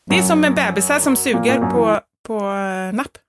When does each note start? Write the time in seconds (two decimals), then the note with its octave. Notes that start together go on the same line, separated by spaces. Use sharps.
0.10 F#2 F#3
1.33 A#2 A#3
1.48 A#2 A#3
1.61 F#2 F#3
1.75 E3